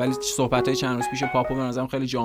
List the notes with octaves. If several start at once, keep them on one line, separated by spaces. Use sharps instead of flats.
G#4
F#4
G#5
F#5
D#5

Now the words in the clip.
ولی صحبت های چند روز پیش پاپو به نظرم خیلی